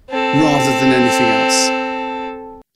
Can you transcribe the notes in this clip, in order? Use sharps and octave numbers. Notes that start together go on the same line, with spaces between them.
C4 A4